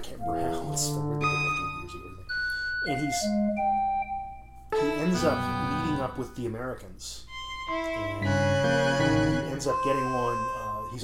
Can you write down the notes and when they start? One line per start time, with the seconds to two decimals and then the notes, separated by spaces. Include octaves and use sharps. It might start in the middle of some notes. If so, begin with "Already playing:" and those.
0.21 E2 F5
0.65 D3
1.22 D#6
2.29 F#6
2.87 F5
3.22 G#3
3.57 G5
4.72 E4 A4
5.15 C2 F#2 B2 B3 G5
7.29 C6
7.69 E4 C6
8.22 G2 C#3 G#5 F#6 B6
8.64 F3 A#3 G6
8.99 A1 D#3 B6
9.67 C5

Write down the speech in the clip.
can't remember how. I read the book like eight years ago, or something. and he's he ends up meeting up with the Americans, and he ends up getting on. Uh, he's